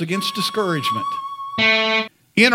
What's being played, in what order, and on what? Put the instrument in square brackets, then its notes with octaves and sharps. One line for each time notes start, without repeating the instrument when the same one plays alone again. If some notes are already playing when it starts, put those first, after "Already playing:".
[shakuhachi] C#6
[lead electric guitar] A3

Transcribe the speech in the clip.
against discouragement. In